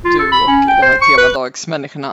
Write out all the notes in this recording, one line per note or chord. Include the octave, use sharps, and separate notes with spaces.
F4
A4
B5
C#4
G5
C5
C#6
B4